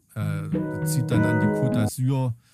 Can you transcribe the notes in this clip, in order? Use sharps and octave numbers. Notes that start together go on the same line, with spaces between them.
D#3
F#3 D#4 B4
D#3
F#3 D#4 B4
G#3
B3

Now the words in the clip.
Er zieht dann an die Côte d'Azur